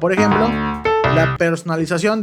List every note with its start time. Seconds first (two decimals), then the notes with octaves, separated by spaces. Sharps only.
0.17 G#2
0.31 D2
0.85 A4
1.04 C2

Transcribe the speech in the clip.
por ejemplo la personalización